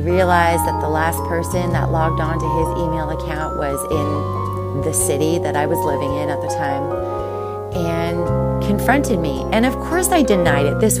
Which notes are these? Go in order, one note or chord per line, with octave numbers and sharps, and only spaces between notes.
D#4 F5
D#4 G#5
D#4 A#5
G#3
C#4
C#4
F4
F#3
F4
D#4 C#6
D#4 C6
F3 A#5
F4 D#5
F4
F#3
D#4
F#3
F#3
F4 C#6
A#3 C6
A#3 C#6
F#3
F#3
F#3
A#3
A#3
A#3
A#5
F3 C6
F4
F4
F4 G#5
C#4 F#5
F#3 D#5
G#3
G#3
G#3
G#3 F5
G#3
C5
F3
F3
F3
F3
C#4
F4
F4
G#3 C#5
C4
C4
A#3 D#5
F4 F5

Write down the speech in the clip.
realized that the last person that logged on to his email account was in the city that I was living in at the time and confronted me. And of course, I denied it. This